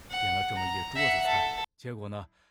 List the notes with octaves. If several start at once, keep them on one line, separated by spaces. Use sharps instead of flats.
F#5
A#5
E5 F#5
A4